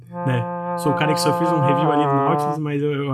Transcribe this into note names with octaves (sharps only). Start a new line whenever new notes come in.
F3
D3
C#3
D3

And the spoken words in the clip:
né, sou o cara que só fez um review ali do Nautilus, mas eu, eu